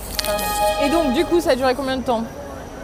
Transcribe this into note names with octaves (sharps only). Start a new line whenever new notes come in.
D#5 G#5